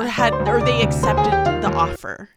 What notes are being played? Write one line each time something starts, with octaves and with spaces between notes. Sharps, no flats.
D2 D5 D6
C5 C6
D2
G#4 G#5
C3 D5 D6
D2
D#2 C5 C6
G#4 G#5
D#2
G4 G5
D#3 F4 F5
D#2